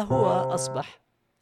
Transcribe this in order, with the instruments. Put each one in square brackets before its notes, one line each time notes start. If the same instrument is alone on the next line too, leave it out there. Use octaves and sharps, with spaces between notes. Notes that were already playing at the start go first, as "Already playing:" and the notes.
[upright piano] C3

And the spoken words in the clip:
هو أصبح